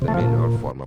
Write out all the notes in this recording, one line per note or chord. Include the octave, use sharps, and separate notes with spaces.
C3
A3
F3
A#2